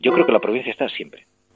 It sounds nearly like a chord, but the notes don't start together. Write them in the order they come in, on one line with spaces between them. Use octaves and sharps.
F#4 F4 B4